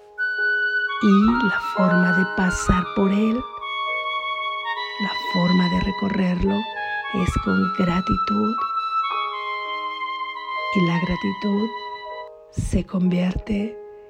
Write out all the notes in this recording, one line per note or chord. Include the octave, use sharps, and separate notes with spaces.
F#6
C#6
D6
D#6
E6
F6
E6
F#6
F6
E6
D#6
D6
C#6
A#5
B5
A5
G#5
C#6
D6
E6
F6
E6
E6
C#6
C6
B5
C6
A#5
B5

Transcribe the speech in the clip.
Y la forma de pasar por él, la forma de recorrerlo es con gratitud. Y la gratitud se convierte